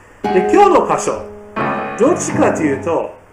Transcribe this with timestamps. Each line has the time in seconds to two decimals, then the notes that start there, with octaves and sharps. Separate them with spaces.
0.24 G#3 G#4 F#5
1.56 C#2 C#3 A3
2.06 G1
2.30 G2 C3 G#3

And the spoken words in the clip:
で、今日の箇所、どっちかというと、